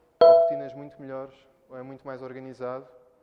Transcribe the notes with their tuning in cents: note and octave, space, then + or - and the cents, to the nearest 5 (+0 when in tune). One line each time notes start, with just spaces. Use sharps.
B4 +0 E5 +20